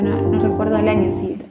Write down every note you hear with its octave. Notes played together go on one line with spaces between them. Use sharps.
G1 A#4
G4
F2 F4
G4
F2 G4
D4
G1 E4
F4
C2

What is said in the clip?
No, no recuerdo el año, sí.